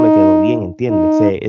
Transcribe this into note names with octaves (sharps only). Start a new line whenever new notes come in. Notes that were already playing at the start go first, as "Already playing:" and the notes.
Already playing: D#4
D#4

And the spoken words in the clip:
le quedó bien, ¿entiendes? E,